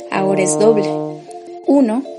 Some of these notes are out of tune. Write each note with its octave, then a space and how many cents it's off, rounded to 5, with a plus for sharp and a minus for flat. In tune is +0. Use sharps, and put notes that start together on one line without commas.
D#3 -35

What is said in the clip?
ahora es doble. Uno,